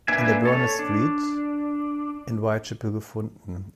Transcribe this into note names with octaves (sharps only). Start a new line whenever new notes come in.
A#3 D4 B4 E5 G#5
A4 C#5
D4